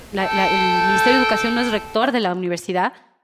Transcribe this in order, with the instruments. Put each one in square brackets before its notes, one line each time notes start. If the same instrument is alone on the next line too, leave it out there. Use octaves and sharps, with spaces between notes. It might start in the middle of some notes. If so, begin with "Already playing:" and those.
[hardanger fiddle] A4 G5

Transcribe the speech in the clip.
el Ministerio de Educación no es rector de la universidad